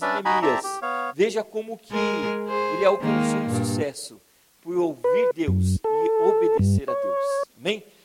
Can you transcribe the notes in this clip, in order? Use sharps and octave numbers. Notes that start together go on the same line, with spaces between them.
C#4 D4 B4 D5 E5 A5
D#4 F#4 D#5 G#5 B5
C4 G4 D5 E5 A5 A#5
G4
B3 C#5 F5
G#3 G#4 A#4
G#4 C5
D#3 G#3 A#3
G2 A#2
B4
F#2
A4
G2
C#5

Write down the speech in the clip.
de Neemias. Veja como que ele alcançou o sucesso por ouvir Deus e obedecer a Deus. Amém?